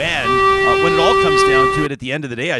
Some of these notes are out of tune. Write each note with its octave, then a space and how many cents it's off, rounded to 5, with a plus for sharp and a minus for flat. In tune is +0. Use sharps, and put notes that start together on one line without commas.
G4 -15